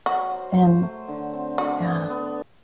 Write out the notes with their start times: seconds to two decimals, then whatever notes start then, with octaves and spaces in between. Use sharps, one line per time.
0.06 F#3 F#4
0.31 C5
0.57 C5
0.83 A3
1.08 D3
1.33 C4
1.58 D4 F#4
1.84 B3
2.10 B3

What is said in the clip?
En ja,